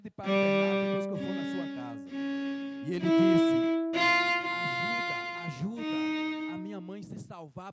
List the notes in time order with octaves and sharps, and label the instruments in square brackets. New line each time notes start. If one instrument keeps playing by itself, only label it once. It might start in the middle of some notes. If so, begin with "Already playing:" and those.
[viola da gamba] G3
C#4
C#4
E4
F4
F4
D#4